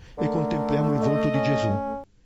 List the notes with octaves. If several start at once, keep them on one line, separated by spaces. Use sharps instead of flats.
D3 A3 A#4
D#5
C#4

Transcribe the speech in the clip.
e contempliamo il volto di Gesù